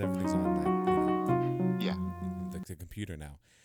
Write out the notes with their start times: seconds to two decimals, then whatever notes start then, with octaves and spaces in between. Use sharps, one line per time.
0.03 F#3 C#4
0.24 D#4
0.34 F#3
0.45 F4
0.65 F#3 F#4
0.87 F#4
0.97 D#4
1.08 F#4
1.29 C3 F4
1.60 F#3
1.91 F2
2.22 F#3